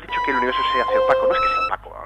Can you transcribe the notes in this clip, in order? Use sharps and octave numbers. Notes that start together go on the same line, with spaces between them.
B5
C6
C5
E6